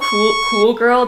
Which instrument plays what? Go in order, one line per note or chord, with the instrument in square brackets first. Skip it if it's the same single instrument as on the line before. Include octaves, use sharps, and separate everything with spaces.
[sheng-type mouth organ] C#6